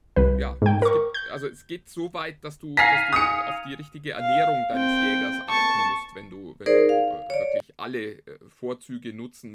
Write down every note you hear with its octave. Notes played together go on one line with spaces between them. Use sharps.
C2 B4
G#2 G5
A#4 C#6
G6
F5 G#5 A#5 B6 C7
D#6 C#7
F5
C4 G5
A5 C#6
D#4 G#4 A#4 C5 D5
F5
C#5 D5